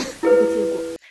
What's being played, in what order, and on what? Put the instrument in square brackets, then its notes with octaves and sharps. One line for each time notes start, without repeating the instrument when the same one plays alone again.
[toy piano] E4 G#4 B4